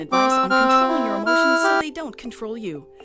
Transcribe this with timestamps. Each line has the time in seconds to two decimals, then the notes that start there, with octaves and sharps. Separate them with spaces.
0.12 C4 D6
0.31 E6
0.50 C4 F6
0.69 E6
0.89 E4
1.26 E4 F6
1.64 G4